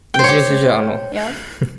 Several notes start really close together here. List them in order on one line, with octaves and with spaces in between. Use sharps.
G5 C5 C#5 G4